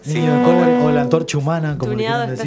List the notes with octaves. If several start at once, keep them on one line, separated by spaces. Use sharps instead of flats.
B3